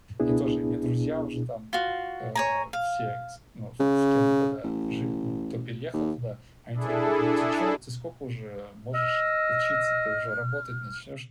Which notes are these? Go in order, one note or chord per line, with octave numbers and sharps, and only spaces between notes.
C#2 B2 B3 D4 E4 G#4
F4 F#4
C#5 G#5 A#5
F5
C#3
A1
D#2
D4 E4 G#4 A4
D#5 E6 F6